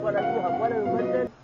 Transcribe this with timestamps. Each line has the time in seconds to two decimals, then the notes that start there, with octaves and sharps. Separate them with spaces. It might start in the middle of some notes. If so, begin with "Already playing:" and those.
Already playing: C#3 F3 B3 D#5
0.18 F#5
0.22 F5
0.47 F5
0.53 F#5
0.85 A#2 F#3 B3 F5
0.99 D#5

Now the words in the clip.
ولا يوهب ولا يبدل.